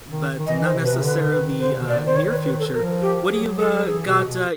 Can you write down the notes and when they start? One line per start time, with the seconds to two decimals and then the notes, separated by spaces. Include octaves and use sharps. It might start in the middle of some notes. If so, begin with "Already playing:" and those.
0.10 D#3
0.39 D#3
0.47 E3 D#5
0.65 C5
0.75 C3
0.84 B2 B4
0.93 C3
1.04 D3 B4
1.32 D#3 B4
1.60 D3 C5
1.74 C3
1.79 B2
1.89 D5
1.98 D#3
2.06 C5
2.16 C#5
2.31 B4
2.45 B4
2.59 A4
2.73 F3 A#4
3.02 G4
3.30 F#3 G#4
3.59 A4
3.86 E3 G#4
4.06 B2 G4
4.15 F#4
4.25 B2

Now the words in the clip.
but not necessarily the uh, near future. What do you uh, got uh,